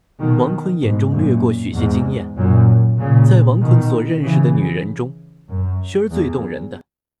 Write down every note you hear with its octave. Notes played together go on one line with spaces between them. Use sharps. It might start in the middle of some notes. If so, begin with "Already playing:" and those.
B2 D#3
G#2 B2
F#2 A#2
E2 G#2
F#2 A#2
A#2 C#3
B2 D#3
C#3 E3
F#2
E2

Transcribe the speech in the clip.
王坤眼中掠过许些惊艳。在王坤所认识的女人中，萱儿最动人的